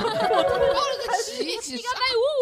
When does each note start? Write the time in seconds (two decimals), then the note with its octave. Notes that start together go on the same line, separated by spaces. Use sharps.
0.13 E5
0.24 F#5
0.36 C#5
0.48 B4
0.59 C#5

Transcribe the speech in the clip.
包了个旗，你干翻译呜